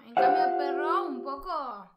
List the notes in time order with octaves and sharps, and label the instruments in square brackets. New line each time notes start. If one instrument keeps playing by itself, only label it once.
[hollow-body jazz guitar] F4 G4 C5 F5 F#5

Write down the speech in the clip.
En cambio, Perrault un poco